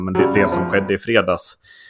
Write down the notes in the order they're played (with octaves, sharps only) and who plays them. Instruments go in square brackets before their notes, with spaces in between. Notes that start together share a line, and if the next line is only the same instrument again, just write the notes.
[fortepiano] F#3
C#3 G3
E2
F3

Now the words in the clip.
Men det, det som skedde i fredags,